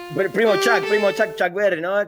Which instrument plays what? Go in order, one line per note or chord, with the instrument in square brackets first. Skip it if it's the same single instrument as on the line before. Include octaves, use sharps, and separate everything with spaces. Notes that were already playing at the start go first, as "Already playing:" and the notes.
Already playing: [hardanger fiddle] F4
G4
A4